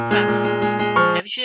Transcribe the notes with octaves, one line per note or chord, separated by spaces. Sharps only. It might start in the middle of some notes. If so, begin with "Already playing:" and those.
Already playing: A#2
G#3
A#2
G#3
G#3
G#3
F3 C#6 F6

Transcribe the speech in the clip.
pas, parce que d'habitude